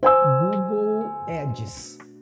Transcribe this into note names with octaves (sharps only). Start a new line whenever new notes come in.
C5 G#5 E6